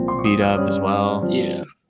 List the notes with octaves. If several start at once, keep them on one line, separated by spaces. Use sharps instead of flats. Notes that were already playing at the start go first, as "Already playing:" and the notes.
Already playing: C2 A#2 F3 C4
C6
C#6
D#6
F6
G2 G3 C#4 D#6
G2 F3 C4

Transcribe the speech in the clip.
beat up as well. Yeah.